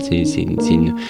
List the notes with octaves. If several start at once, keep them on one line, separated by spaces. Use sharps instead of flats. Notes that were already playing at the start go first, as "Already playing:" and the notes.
Already playing: C#4
D#3
A#3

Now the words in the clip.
C'est ce